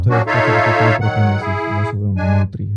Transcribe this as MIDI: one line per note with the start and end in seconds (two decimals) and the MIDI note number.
0.10 0.22 53
0.10 0.22 54
0.10 0.22 58
0.10 0.22 61
0.10 0.22 62
0.10 0.22 66
0.27 0.96 63
0.27 0.96 65
0.27 0.96 69
0.27 0.96 73
0.27 0.96 76
0.27 0.96 77
1.01 1.41 51
1.01 1.41 54
1.01 1.41 78
1.41 1.90 64
1.41 1.90 68
2.17 2.42 56
2.17 2.42 62
2.17 2.42 80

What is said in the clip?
To je v podstate také upratanie si vo svojom vnútri.